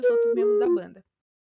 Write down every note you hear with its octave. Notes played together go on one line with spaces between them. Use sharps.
B4
A#4
F#4
G#4
F4